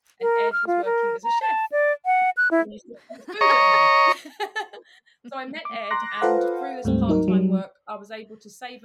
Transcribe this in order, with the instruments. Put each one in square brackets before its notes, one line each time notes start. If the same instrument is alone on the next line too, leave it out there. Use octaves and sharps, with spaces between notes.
[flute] A#4
F6
F4
A#4
A#5
A5
D5
F#5
F#6
E4
[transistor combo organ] C#5 D#5 A#5 C#6
[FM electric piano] D6
A#5 C6 D6 F#6 A#6
F4 A4 B4 C5 F5 F#5
D2 G#2 G3 A3 C4
F#3 D#4 A#4
F#3 G3